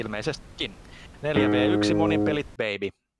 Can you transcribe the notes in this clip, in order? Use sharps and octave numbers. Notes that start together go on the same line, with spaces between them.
G#2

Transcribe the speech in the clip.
Ilmeisestikin. 4v1 monin pelit baby.